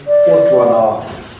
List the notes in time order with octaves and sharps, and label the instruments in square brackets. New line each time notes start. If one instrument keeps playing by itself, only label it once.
[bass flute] D5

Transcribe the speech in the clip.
ott van a,